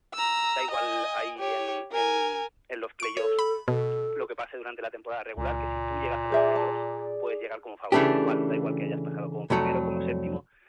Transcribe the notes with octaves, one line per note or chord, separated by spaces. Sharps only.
A#5 E6
D#5 G#5
G4 C#5
A#4 G#5
C#6 D7
A4 C#5
B5
B2 A4
C#2 A#2
G#4 C5 D5 E5 G#5
A5
C#3 E3 A3 D4 G4
C2 F2 F#3 A3